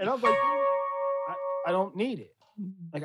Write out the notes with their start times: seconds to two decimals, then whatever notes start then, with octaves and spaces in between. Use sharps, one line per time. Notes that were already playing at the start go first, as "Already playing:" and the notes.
0.24 C#5 A#5 C#6 D6